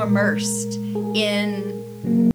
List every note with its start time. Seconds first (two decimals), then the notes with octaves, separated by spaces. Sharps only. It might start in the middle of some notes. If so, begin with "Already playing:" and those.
Already playing: A#2 G#3 A#4
0.95 G#4
2.04 C#3 F#3 A#3